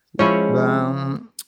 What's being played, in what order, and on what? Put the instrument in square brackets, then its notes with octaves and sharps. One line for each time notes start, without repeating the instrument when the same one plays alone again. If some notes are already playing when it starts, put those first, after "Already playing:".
[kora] F3 C#4 E4 [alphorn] G#3 [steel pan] C#5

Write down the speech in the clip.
Ben,